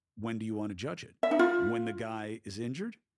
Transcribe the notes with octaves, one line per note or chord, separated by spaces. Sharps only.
E5
D#4
F4